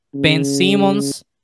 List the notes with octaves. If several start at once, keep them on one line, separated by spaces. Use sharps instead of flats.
C#3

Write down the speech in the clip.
Ben Simmons